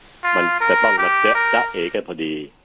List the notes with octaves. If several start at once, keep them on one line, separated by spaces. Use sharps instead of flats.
F4
A#4
G4
A#4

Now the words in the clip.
มันจะต้องมาเจาจะเอกันพอดี